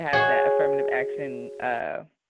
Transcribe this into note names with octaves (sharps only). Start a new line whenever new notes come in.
F#4 G#4 C#5